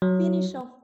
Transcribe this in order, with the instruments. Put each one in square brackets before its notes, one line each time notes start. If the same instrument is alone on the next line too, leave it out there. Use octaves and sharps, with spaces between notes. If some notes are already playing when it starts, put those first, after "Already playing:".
[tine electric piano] F#3